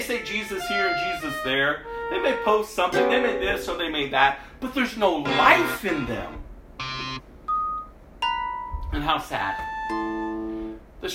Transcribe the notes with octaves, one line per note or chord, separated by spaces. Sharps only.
A4
F5
D#5
A#4
B3 C#4 G4 C6
B2 A#3 C4
A2
C3
D#6
A#5 B5 F#6
A5
A2 C6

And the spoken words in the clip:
say Jesus here and Jesus there. They may post something, they may this or they may that, but there's no life in them. And how sad. This